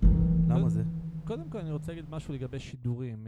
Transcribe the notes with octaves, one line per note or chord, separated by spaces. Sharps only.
D#3 E3